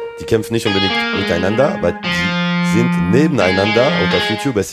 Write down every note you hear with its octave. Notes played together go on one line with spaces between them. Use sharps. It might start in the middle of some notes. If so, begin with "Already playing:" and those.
Already playing: A#4
G#4
A#3
G#3
F3
G#3
G#3
F3
G#3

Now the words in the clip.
Die kämpfen nicht unbedingt miteinander, weil die sind nebeneinander und auf YouTube es